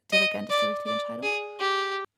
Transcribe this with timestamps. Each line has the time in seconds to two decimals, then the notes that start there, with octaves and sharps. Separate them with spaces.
0.12 D#5
0.50 D5
0.86 D5
1.23 G#4
1.60 G4